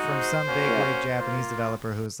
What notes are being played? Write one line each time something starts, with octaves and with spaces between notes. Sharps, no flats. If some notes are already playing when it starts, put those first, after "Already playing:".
Already playing: G#3 D#4 F#4
C5
A#3 C#4 F#4
A#3 F4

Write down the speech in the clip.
from some big Yeah. wig Japanese developer who's